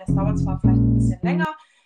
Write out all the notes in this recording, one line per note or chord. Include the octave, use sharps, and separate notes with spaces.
F1 F2 C#3
A#1 A#2 G#3 C#4
F3